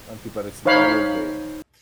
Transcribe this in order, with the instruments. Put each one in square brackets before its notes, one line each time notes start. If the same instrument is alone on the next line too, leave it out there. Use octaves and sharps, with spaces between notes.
[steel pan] D#4 C5 C#5 F5 B5